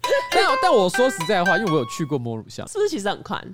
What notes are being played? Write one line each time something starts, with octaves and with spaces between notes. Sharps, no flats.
B5
F4
C5
G4
B5
G5
C#6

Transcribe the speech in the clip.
但但我说实在的话，因为我有去过摸乳巷，是不是其实很宽？